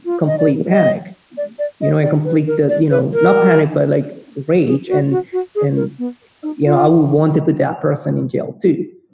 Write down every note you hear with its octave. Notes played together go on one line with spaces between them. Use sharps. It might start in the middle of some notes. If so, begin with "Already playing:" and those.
F4
D#5
D5
D#5
D5
D5
D#5
D5
B4
A#4
D5
B4
A#4
G#4
F#4
F#4
F#4
G#4
A#4
B3
D#4
F4